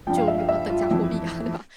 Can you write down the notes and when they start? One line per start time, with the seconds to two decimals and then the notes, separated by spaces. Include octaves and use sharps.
0.07 G2 F3 G5
0.17 F5
0.28 E5
0.38 F5
0.48 E5
0.70 F4
0.91 F2 E3 E4